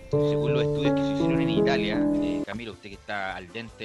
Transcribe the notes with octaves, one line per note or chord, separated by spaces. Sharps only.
D3
D3
C#4
E3
G#3
D4